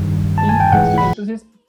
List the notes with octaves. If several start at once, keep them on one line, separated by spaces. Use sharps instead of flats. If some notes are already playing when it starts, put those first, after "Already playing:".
Already playing: G2 D#3 G3
A5
G#5
G5
G#2 E3 G#3 F#5
B5